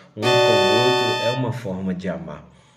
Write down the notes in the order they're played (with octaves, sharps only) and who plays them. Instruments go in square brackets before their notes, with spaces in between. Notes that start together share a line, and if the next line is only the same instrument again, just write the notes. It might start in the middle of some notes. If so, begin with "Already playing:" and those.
[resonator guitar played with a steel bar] D4 [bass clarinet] F#4 [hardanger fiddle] D#5 A5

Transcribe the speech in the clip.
um com o outro é uma forma de amar.